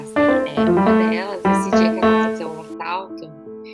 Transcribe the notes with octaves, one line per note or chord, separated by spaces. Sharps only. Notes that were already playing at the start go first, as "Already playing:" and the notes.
D4
C4
A3
F3
G3
A3
G3
A3
A3